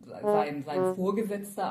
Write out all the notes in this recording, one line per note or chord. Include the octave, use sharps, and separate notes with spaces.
G#3
F#3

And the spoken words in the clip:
sein, sein Vorgesetzter